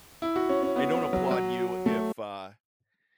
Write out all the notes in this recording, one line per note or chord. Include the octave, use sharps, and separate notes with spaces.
E4
F#4
C#4
C#4
B3
B3
F#3
F#3
A3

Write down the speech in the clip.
I don't applaud you if uh